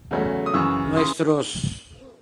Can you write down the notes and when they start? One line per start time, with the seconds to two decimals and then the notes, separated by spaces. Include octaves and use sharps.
0.11 E2 C#3 F#3 A3
0.46 D#6
0.54 F#2 C#3 E3 C#6 E6
0.96 C#3 E3 C6 D#6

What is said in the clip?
nuestros